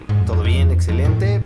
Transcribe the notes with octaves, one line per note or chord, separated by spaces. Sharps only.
G#2
F2
F2
F2
E2
F2
F2
A2